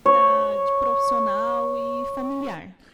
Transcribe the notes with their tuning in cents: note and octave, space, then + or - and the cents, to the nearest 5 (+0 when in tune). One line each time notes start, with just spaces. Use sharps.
C#5 -5